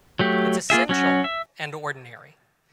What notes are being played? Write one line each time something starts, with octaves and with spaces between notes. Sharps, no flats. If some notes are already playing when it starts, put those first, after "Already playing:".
F#3 A3 G4
A#3 F4 G#4 E5
F#3 C#4 F#4
E5